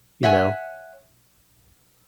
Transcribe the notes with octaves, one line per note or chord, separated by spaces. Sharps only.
C#5 E5 F#5 G#5